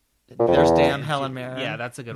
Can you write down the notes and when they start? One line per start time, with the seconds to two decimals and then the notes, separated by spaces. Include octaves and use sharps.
0.40 A#2
0.48 F2
0.56 E2